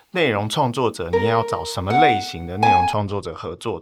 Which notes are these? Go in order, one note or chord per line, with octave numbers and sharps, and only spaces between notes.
A#4
F#5
G#5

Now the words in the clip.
内容创作者，你要找什么类型的内容创作者合作？